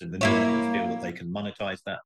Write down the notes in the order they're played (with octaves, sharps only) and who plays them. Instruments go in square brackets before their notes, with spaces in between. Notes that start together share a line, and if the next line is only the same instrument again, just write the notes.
[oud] A#3 E4 C#5